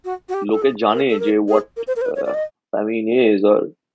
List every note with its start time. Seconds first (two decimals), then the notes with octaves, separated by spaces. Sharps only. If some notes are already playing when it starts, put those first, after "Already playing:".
0.05 F#4
0.29 F#4
0.34 G4
0.52 A4
0.62 G#4
0.92 A#4
1.10 A4
1.20 A#4
1.48 G#4
1.77 A#4
1.87 C5
1.96 A#4
2.01 C5
2.05 B4
2.15 C#5
2.25 D5
2.34 D#5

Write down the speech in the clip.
লোকে জানে যে what famine is or